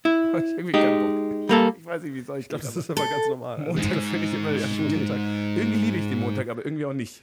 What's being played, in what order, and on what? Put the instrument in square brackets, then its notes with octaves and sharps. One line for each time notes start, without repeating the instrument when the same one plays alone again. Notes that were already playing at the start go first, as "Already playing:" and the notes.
[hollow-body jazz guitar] E4
G#3 D#4 G4
G3 A#3 A4
[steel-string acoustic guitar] A4
[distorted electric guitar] G#2 G#3